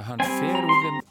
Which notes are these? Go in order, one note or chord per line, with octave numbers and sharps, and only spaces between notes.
G3 C4 G#5
A#5
C6
A#5